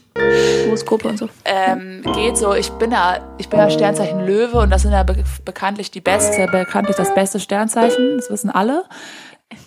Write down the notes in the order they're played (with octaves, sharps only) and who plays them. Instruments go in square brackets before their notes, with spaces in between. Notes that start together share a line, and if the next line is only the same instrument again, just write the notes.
[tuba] C#2 [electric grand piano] A#4 A6
[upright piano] C2 A#3 C6 G7
D#3 A#3 D#4
[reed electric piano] C2
[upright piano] F#2
G#3
C#7
F6
D5
G4
[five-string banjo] B4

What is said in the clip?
Horoskope und so? ähm, geht so, ich bin ja, ich bin ja Sternzeichen Löwe und das sind ja be bekanntlich die beste, ist ja bekanntlich das beste Sternzeichen, das wissen alle.